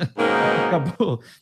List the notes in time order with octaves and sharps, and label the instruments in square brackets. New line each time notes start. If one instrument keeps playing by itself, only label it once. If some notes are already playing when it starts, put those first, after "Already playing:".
[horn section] G#2 B2 D#3 A#3 C#4 D#4